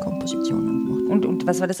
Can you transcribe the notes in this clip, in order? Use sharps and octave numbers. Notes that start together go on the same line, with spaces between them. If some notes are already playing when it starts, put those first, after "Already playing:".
Already playing: G3 D5
C4
E4
A3
C4
F#4
A3
C4
F#4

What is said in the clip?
Kompositionen gemacht. Und, und was war das